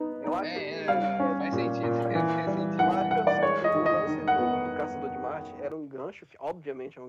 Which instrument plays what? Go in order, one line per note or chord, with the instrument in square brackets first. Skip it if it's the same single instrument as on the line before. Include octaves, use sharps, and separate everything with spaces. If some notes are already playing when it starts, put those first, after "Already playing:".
Already playing: [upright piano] B3 D#4
D#4
G4
[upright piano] G3 [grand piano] F5
[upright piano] C#4
A#2
A#2
E3
G3
[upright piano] E3 [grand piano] F#5
[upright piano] E3 [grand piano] F#5
[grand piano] D5
[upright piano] G#3 [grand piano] C#5
[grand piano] D#5
[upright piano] D#3
[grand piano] D#5
[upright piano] D#3
[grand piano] F#5
[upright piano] B3